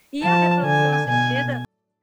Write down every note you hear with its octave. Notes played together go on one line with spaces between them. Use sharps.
F3 A5
D3 G#5
B2 G#5